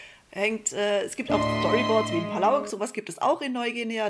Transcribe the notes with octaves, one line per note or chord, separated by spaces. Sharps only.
D2 A2 D4 D#5 E5 C6
G#3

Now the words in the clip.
hängt, äh, es gibt auch Storyboards wie in Palau, sowas gibt es auch in Neuguinea,